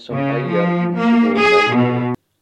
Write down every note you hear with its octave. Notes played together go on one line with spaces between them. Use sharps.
C#3
F3
A#3
G#4
B2